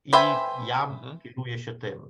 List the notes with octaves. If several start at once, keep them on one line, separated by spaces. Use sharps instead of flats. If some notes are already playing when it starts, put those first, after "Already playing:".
B4 C5 E5 G5 G#5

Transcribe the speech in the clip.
I ja Mhm. kieruję się tym.